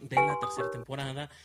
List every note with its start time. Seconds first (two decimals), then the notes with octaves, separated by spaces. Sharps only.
0.17 E4 G4 B4 G#5
0.30 C6
0.43 D#6
0.57 D#4 G4 A#4 C#5